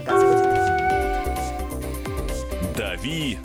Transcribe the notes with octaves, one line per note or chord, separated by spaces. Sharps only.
F4 G4 F#5 C#6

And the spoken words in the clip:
газ будет. «Дави